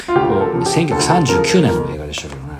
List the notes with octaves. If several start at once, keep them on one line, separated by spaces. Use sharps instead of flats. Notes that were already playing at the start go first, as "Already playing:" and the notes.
F4
D2 G4
A#4
A4
C#3 F3
G4
D2 A4
A4
C#3 F3 A#4
A#4
F2 A#4